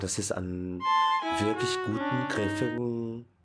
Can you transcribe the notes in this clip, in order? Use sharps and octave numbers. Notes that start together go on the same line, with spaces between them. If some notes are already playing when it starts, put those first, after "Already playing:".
A5 C6
E4 G#5
F#4
C#4 D4
D#4